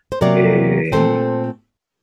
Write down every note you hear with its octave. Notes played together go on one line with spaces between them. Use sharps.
C5
C3 F#3 A#3 A#4 D5
A#2 A3 C4 A4 C5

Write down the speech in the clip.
Eh,